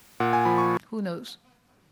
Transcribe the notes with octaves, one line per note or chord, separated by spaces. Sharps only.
A#2 F#5
G#5
F3 B5
C#6